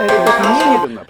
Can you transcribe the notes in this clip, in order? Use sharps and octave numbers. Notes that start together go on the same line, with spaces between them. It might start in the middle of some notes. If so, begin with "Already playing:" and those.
Already playing: C5
C3
A#3
F3
F3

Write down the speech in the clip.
это, это особенно,